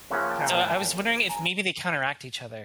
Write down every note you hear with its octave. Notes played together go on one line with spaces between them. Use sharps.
C#3 F3 A#3 C#4 E5 F#5
G5 A5
G#5 A#5
G5 A5
G5 A5
G#5 A#5